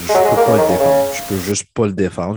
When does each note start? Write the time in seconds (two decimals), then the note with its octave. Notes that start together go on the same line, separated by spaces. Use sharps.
0.09 G#3
0.14 F#3
0.25 G#3
0.37 A#3
0.47 C#3
0.58 D#3
0.69 C#3
0.80 C#3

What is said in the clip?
Je peux pas le défendre. Je peux juste pas le défendre.